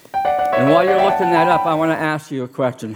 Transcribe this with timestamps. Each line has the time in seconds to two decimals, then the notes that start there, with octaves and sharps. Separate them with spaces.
0.14 G5
0.25 D5 F#5
0.39 D5 F#5
0.52 C#5 E5
0.67 C#5 E5
0.87 D5 F#5
0.98 E5 G5
1.08 F#5 A5
1.22 F#5 A5
1.36 G5 B5
1.50 G5 B5